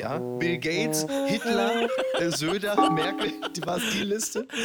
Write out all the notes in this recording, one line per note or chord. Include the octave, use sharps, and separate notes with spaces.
B2
D#3
C#4
A#3
C5
C#4 D#4 G#4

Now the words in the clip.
Ja, Bill Gates, Hitler, äh, Söder, Merkel, die war die Liste.